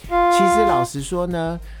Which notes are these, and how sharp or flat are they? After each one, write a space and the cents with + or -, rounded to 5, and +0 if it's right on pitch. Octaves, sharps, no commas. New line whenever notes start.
F4 +0 F5 +0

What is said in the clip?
其实老实说呢，